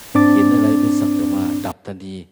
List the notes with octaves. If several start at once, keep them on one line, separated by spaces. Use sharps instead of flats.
G#2 C4 D4 D6 A6